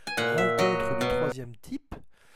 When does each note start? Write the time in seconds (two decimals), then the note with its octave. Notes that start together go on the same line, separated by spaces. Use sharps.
0.07 G#5
0.17 A#2 F#5
0.38 E5
0.59 F#3 D#5
1.01 B2